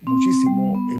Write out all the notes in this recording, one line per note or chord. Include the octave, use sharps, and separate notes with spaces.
C4
G3
B3